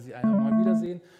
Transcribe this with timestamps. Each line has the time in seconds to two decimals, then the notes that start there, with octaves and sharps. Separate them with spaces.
0.24 A3
0.33 G3
0.39 A3
0.52 A3
0.66 A3